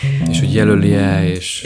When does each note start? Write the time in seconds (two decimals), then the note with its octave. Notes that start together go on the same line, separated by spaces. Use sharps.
0.03 C#3
0.21 E3 B3
0.39 C#3
0.57 E3 B3
0.74 E3
0.92 C#4
1.10 E3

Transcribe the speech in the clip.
És hogy jelöli-e, és...